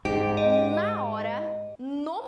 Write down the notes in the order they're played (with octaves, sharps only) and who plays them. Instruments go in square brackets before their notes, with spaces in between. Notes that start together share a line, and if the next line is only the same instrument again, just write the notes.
[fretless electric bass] G#2 [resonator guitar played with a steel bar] G4 [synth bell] D7
[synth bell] D#5